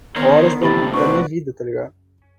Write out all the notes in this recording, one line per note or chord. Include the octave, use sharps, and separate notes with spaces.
D3 D#3 B3 A#4 C5 C#5
A2 C3 G4 B5 A6
F#4 B4 C5 D5 C#6